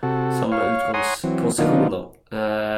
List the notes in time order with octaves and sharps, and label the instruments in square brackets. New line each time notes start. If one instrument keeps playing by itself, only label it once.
[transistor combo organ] C3 F#4 A4
C#5 F5
C#5 F#5 G#5 A#5 C6 D#6
E3 F#3 C4
D#3 F#3 B3 D4 D#4 F4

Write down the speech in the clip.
som utgångsposition då.